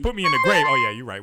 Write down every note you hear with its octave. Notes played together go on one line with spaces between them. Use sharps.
C#6
C6
C5
A5
C6